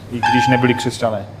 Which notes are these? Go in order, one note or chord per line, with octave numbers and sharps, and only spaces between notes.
G#5 A5 G6